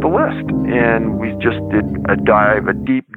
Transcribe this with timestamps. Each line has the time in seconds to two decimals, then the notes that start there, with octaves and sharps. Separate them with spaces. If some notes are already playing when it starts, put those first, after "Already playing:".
Already playing: D#2 D#3 G#3 C4 D#4
0.14 D#2 D#3 G#3 C4 D#4
0.46 C#2 C3 D#3 G3 C4
0.78 C#2 C3 D#3 G3 C4
1.11 G2 D#3 G3
1.43 G2 D#3 G3
1.76 E1 D2 C#3
2.07 E1 D2 C#3
2.40 C#2 B2 G#3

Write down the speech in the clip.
the list. And we just did a dive, a deep,